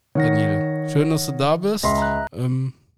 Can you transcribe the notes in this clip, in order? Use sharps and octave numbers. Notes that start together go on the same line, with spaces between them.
D#3 C#5 F#5 A#6
C#2 D#5 E5 C6
A#5 F#6